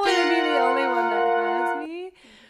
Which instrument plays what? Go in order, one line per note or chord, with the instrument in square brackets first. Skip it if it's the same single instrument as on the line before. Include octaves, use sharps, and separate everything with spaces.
[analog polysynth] F4 A#4 F#5